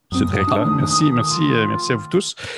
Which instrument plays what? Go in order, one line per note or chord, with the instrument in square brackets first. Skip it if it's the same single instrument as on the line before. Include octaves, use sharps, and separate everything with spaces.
[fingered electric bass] F#2 [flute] D#6
[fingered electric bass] D4
D#3 A3
[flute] F4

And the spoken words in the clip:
C'est très Wow. clair. Merci, merci, euh, merci à vous tous.